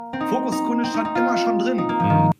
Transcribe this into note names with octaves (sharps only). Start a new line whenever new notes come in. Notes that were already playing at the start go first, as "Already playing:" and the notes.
Already playing: A#3
C4
D#4
D#4
C4
D#4
D#4
F4
D#4
A#3
F3
D#3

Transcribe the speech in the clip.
Fokuskunde stand immer schon drin. Mhm.